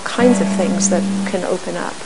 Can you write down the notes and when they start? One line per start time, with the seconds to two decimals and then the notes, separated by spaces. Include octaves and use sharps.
0.20 A2 G3 A#3 C#4 D4 E5